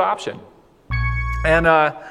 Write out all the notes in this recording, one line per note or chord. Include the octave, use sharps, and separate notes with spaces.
A#1 C#6 G#6 C#7